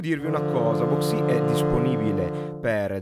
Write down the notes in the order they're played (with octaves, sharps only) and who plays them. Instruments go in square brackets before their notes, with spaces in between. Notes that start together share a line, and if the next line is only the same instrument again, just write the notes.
[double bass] D3 F3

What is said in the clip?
dirvi una cosa, Boxy è disponibile per